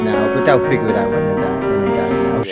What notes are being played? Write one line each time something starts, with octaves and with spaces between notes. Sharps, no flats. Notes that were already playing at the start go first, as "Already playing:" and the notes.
Already playing: F#3 A3
C#4
F#3
D#3
A#3
D#3
C3
G3
A#3
C3